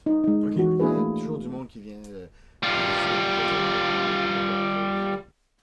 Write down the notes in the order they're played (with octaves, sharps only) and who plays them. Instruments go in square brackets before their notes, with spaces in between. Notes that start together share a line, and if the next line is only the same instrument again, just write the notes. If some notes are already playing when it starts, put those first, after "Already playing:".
[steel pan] D#4
G#3 D#4
E3 F#4
A#3 D4 E4 G#4 B4
A3
[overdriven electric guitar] G3 F4